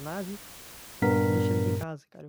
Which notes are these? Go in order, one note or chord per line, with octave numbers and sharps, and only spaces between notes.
G2 A#2 B3 A#4 B6